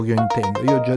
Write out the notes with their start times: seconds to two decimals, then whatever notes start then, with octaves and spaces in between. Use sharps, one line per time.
0.17 F#4 F5
0.30 A#4
0.43 A#4
0.55 C5
0.67 A#4 D#5